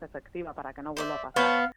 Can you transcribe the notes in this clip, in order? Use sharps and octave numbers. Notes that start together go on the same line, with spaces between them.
C5 D5 E5
B3 C5 C#5 F5 A5